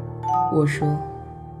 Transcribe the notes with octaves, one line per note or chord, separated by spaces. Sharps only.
A5
F#5
D#6